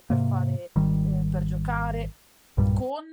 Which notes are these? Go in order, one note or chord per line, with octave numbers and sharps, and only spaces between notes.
G#2 C3 A#3
G#1 D#3 G3
B1 G2 A#2 G3